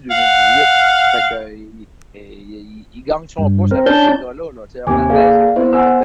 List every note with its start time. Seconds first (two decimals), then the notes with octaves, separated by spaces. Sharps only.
0.11 F5 F#5
3.38 G2
3.71 C4 A#4
3.86 C#4 D4 A5 G6
4.87 D#2 C3 G#5 D6
5.09 A#3 G#4 A4 D5 F5
5.56 B3 C4 E4 C5
5.73 F#5 G#5 E6